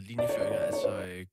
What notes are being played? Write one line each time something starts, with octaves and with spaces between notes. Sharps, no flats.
D5
C#5
D5
C#5
D5
C#5
C5